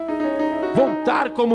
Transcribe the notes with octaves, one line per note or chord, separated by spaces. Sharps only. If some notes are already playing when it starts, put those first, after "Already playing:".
Already playing: E4
D#4
D#4
C#4
D#4
E4
F#4
E4
D#4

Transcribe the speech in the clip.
voltar como